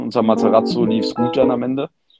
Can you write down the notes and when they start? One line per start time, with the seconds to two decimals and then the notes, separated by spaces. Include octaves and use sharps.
0.22 A3 A#3
0.36 A#3 C#4 F#4 G#4 G5
0.70 F3 F#3 D#4
0.87 C4 D#4 A4 B4
1.16 E4 B4 G#5 E6
1.42 B3 C#4 D4 G#4 A#4 B4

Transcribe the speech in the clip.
Unter Matarazzo lief es gut dann am Ende.